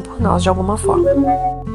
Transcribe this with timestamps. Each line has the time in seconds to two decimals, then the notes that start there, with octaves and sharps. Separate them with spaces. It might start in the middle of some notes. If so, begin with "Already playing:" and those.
0.84 G4
0.94 F4
1.05 C#5
1.15 C#4
1.26 F#5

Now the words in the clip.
por nós de alguma forma.